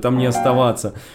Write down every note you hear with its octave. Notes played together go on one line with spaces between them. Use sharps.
A#2 F#3 A#3 D4
F5 G5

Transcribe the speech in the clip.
там не оставаться.